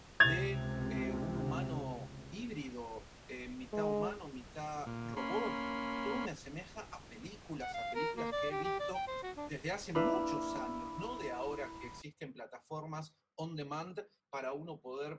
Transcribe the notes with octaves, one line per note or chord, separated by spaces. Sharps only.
C#2 C3 G#6 A6 F7
G#3
A#2
A#3 C#4 B5 C6
F#5
F5
A#4
A#3
D5
G4
G4
D5
G5
C5
F#4
D4
A#3 D4 E4 A#4 B4 E5 B5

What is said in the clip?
de eh, un humano híbrido, eh, mitad humano, mitad robot, todo me asemeja a películas, a películas que he visto desde hace muchos años, no de ahora que existen plataformas on demand para uno poder